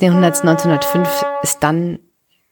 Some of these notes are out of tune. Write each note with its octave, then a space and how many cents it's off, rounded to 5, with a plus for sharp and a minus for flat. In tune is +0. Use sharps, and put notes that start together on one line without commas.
C#4 +40